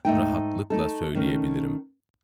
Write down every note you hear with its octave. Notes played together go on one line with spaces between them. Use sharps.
G#2 A3 D#4 G5
A3 D#4 A4
D#3 A3 C#4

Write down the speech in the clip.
rahatlıkla söyleyebilirim.